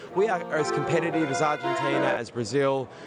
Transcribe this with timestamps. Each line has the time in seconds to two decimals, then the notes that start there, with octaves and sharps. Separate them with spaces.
0.10 F3 A#3
0.56 F4 G4 A4 G5
0.83 A#2 E3 F#3
1.12 B4 F5
1.63 E4 F4 F5 A#5 C6
1.91 G3 D#4 E4 B4